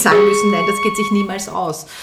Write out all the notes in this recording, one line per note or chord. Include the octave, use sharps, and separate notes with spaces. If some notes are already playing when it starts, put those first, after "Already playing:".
G#4 C#6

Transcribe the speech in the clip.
sagen müssen, nein, das geht sich niemals aus.